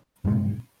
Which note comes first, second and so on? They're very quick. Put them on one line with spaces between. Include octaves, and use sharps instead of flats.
G2 G#3 C3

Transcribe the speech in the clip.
Mm,